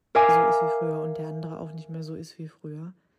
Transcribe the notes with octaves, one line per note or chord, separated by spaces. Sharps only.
A#4 E5 F5 G#5 D6